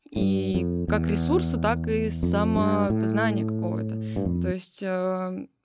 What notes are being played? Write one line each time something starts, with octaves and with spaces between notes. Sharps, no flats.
A2
G2
F2
E2
F2
G2
A2
G2
F2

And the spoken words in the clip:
И как ресурса, так и самопознания какого-то. То есть э,